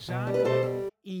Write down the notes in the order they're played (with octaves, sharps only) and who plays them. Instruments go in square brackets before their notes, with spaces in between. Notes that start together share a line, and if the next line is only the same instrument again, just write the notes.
[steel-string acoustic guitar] B2
G3
B4
B2 A4 C5
G3